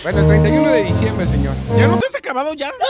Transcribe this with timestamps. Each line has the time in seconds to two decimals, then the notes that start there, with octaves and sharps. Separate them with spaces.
0.11 D#2
0.50 D#4
0.84 F2 A2
1.23 C2
1.66 G#2 A#3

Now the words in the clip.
Bueno, el 31 de diciembre, señor. ¿Ya no te has acabado ya?